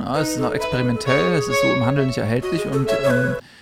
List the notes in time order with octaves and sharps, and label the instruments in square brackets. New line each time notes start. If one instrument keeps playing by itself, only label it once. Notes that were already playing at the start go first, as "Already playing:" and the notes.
[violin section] D#4 [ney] B4
[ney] A4
[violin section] B4 [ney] E5
[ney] D#5
B4
A4
[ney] G#4 [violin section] C#5
[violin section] C#5
E5
[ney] F#4 [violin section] D#5
[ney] G#4
A4
[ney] C#5 [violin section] E5
[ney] C#5
B4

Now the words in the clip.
Ja, es ist noch experimentell. Es ist so im Handel nicht erhältlich. Und ähm,